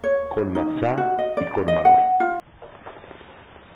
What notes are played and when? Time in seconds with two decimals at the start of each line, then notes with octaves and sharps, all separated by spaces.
0.04 C#5
0.55 D#4
0.98 F#4
1.18 D#5
1.37 D5
1.68 D#5
1.85 F#5
2.20 F4